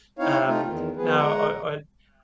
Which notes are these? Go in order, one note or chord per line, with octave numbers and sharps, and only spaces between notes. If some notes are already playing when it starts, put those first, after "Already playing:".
C4 D#4 E4 C#5 F5
A3 C4 D#4 F4
E2 D#3
F3 B3 G#4 B4
G#3 F#5 A#5